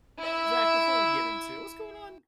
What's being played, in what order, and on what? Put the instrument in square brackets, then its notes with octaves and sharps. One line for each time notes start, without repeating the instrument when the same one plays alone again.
[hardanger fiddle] E4 E5